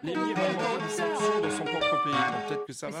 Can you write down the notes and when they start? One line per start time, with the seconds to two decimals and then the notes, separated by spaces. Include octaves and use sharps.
0.15 D#4
0.36 F#3
0.59 A3
0.80 G#3
0.98 G#3
1.19 G#3
1.43 G2
1.66 A#4
1.81 D5
2.13 A#2
2.32 G#3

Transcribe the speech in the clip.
L'émir a demandé des sanctions dans son propre pays. Bon, peut-être que ça mais va.